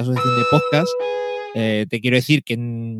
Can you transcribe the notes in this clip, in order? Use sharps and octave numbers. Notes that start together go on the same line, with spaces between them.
B4 E6
G#4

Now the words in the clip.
asociación de podcast, eh, te quiero decir que,